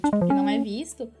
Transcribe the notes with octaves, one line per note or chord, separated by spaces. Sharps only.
D4
G#3
F3
C#4